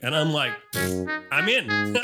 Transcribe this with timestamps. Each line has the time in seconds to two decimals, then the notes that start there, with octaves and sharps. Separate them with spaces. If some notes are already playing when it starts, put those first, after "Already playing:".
0.14 B4
0.45 G#4
0.75 F#2 C#4
1.07 D#4
1.37 F#4
1.67 G#2 G#4